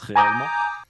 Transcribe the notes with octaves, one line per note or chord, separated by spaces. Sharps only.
G#5 A#5 D6 D#6 G6